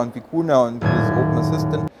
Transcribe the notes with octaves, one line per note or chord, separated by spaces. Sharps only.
D#1 F#2 A2 G#6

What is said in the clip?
und Vicuna und dieses Open Assistant